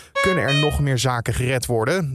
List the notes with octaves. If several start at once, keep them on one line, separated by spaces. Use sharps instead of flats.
C#5
D#5